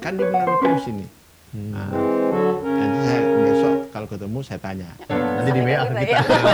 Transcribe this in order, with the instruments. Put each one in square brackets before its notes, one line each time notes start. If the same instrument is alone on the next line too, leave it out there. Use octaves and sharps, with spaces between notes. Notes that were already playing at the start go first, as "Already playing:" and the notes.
[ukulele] F#4
B4 C#5
F#5
C5
C#4 B4 C5 G#5
[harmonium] E3 G#3 C4
D3 F#3 F#4 A4
C#3 C#4 A#4
[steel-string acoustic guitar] A#2 B3 C4 D4 A4 C#5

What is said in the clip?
kan di menurut terus ini. Hmm. Nah, nanti saya besok kalau ketemu saya tanya. Hmm. Nanti di WA kita. ya.